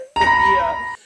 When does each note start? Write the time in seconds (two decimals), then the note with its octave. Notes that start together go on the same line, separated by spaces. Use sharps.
0.16 A#5
0.21 A#6
0.27 B5